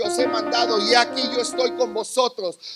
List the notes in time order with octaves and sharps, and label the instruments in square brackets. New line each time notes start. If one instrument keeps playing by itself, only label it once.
[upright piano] F4
D4
D#4
D4
F4
D#4
D4
C4
D4
D#4
F4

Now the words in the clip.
os he mandado y aquí yo estoy con vosotros